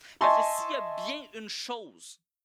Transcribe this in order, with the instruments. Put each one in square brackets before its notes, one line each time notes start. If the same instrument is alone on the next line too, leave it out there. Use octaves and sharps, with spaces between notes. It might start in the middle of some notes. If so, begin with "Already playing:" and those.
[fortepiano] D#5 E5 G#5 A5 C6 C#6